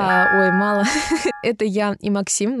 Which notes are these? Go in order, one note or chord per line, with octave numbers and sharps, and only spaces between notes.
G#5 D6 F6 G#6 A6